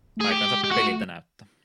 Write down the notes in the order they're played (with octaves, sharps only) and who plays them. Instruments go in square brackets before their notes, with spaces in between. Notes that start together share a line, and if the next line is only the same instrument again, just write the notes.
[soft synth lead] A3 [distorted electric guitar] G#4
[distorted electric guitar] G4
[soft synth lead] G#3
[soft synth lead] G#3 [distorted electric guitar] G4
[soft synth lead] A3 [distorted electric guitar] F#4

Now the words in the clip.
aikansa peliltä näyttää.